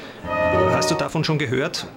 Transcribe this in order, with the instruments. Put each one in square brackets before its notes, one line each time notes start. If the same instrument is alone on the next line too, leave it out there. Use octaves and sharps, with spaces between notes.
[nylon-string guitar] F2 [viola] D4 D#5
[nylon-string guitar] F#4 A#4 C#5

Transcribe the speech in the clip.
Äh, hast du davon schon gehört?